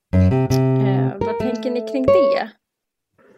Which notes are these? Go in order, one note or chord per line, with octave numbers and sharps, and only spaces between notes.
F#2
C3
C3
A#4
A3
C#5